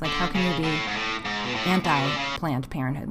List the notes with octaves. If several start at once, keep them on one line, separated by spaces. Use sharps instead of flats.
D3
C#3
A2
G#2
A2
G#2
B2
A2
B2
D3
C#3